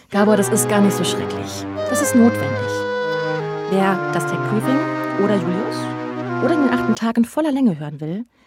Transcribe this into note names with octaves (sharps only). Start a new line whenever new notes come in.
B2 G4
B4
G4
G#2 G#4
G2
G#2 D#5
D5
C5
B4
D#3
G#4
D3 F4
C3
D#4
B2
F4
D#4
D#4
G4
F4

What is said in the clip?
Gabor, das ist gar nicht so schrecklich. Das ist notwendig. Wer das Tech Briefing oder Julius oder den achten Tag in voller Länge hören will,